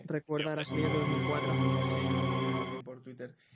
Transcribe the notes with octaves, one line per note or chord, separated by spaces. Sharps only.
F#2 C3 C6 C#6 C7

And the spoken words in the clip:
Recuerda la salida de 2004. Sí, yo lo dije también por Twitter.